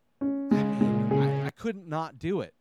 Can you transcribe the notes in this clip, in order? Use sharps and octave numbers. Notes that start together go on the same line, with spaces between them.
C#4
C#3 G#3
A#2 G#3
C#3 G#4